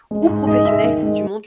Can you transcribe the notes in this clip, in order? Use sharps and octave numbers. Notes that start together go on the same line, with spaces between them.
G#3
G#2
G#3 D#5
G#2 E5
D#3
G#3